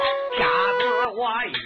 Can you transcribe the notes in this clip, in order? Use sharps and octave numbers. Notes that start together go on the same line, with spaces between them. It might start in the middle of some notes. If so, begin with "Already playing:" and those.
Already playing: C#5
B4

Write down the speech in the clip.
家子我一